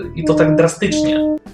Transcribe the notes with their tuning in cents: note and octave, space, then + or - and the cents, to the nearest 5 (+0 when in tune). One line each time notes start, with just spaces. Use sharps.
D#4 -35
D#4 -30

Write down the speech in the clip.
i to tak drastycznie.